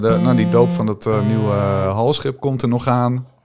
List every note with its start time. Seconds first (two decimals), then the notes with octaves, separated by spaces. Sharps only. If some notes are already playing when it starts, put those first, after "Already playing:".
0.10 F3
1.13 C3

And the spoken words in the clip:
De, nou, die doop van dat nieuwe halschip komt er nog aan.